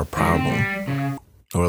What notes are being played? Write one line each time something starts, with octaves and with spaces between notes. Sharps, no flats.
D#3 G#3
C4
G3
C#3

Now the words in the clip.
a problem or